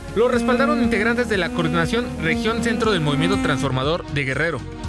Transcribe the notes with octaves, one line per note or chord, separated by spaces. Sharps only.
A#3
B3
A#3
B3
C4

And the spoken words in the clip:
lo respaldaron integrantes de la coordinación Región Centro del Movimiento Transformador de Guerrero,